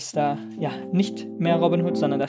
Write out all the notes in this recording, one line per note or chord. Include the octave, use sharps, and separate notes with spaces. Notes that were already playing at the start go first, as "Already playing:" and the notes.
A2
G3 C4
A2
G3 C4
A2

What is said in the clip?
es da ja nicht mehr Robin Hood, sondern da